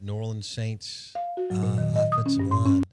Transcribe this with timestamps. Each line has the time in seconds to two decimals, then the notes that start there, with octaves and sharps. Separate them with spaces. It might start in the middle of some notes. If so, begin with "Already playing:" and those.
1.15 F5
1.37 F#4
1.50 F#3
1.63 A#2
1.78 D#3
1.96 D#5
2.12 D#6
2.26 C#4
2.39 G2
2.51 C6
2.66 C#4